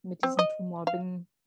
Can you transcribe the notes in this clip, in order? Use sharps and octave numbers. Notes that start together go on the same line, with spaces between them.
C4
D#5
F5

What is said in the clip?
mit diesem Tumor bin